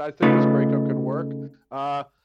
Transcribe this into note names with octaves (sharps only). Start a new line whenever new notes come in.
C#3 A3 D#4 F4 B4